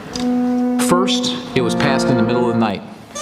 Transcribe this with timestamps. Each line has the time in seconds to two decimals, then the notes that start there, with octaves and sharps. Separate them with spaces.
0.12 B3
1.52 F3 A#3